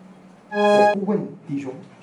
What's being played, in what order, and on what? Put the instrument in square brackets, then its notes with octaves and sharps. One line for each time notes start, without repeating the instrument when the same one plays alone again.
[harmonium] G#3 [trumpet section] G#5